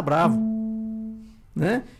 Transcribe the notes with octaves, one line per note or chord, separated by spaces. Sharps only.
A3